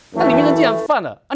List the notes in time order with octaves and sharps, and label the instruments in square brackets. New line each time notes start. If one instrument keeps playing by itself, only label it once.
[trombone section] F#2 E3 A3